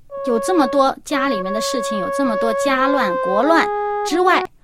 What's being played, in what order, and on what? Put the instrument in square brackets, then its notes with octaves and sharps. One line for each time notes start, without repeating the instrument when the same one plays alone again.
[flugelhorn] C#5
C#5
C#5
C5
G#4
F#4